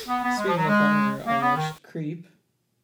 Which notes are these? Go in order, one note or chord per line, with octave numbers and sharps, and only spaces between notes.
B3
B3
G#3
F3
F#3
G#3
A#3
B3
D#3